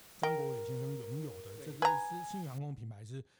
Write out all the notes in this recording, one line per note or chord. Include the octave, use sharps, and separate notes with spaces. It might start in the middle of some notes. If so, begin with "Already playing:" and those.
A#4 G5
B4 G#5 A#5